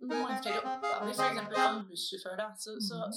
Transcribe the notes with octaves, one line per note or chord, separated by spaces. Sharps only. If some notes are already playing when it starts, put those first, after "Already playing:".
D#4 A#4 G#5
C4
G#4 F5
C4
G#4 F5
G#3
C4 G#4 C5 D#5
G#3
C4 G#4 C5 D#5